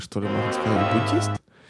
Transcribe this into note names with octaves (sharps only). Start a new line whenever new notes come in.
D#2 C4 F#4
G#2 D#4 E5 F5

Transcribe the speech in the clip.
что ли, можно сказать, буддист.